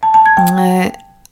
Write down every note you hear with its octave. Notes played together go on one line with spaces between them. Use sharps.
A5
A5
G#6
G5